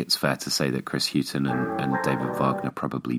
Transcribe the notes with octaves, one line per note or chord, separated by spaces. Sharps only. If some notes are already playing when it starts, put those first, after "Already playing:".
F#2 A2 G4 G5 G#5
A4 A#4 C5 G5 G#5 A#5
D#2 B2 G3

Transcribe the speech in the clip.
it's fair to say that Chris Hughton and, and David Wagner probably